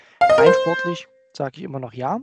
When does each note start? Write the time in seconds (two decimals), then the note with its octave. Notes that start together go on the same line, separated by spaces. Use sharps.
0.21 F5
0.30 D#5
0.38 A#4
0.46 C5